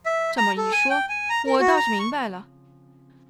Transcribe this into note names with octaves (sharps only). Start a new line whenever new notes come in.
E5
A#5
A4
G#5
G5
G#5
A#5
A#4
F#4
A#5
C#6